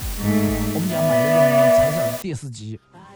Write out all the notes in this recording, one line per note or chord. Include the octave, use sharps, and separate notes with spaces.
G#2 A3
B3 D5 E5